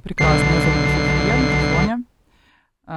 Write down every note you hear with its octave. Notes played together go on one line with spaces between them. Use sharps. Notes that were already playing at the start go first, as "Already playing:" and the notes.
B1 D3 C7